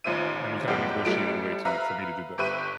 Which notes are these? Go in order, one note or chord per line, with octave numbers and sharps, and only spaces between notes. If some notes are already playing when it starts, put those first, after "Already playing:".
A1 D#2 F4 C5 E5 D#7
F1 B1 G#3 B3 G4
A1 G3 A3 E4 D7
B4 E5 F5 A#5
G1 G4 B4 E5 C#6 D#7